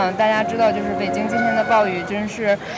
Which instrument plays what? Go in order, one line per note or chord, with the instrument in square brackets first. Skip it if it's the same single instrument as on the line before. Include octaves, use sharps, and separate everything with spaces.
[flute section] G5
[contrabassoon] F#2 [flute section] C#5 F5
[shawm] F#5